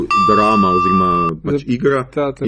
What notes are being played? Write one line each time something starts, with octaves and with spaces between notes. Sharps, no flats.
D6